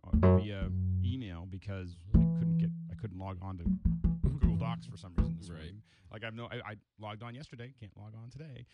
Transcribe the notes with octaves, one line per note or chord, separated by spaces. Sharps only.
E2
F#2
F#2
E3
F#3
E3
E3
D#3
E3
E3